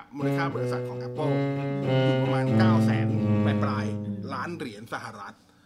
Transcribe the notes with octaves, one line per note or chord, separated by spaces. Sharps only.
C#3
B2
C#3
C3
A2
G#2